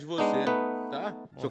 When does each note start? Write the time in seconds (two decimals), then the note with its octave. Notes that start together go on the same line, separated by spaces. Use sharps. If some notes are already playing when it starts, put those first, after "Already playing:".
0.18 G#3 B3 D4 D#4
0.47 A3 B3 D#4 B4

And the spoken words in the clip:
de você, tá? Seu